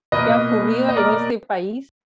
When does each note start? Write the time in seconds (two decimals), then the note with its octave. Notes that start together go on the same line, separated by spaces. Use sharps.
0.12 B2 A#3 B4 D#5
0.89 D#5
0.97 A#4 D5